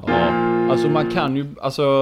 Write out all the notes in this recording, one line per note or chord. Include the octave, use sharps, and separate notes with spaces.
A#2 F3 A#3 F4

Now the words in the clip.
Ja, alltså man kan ju, alltså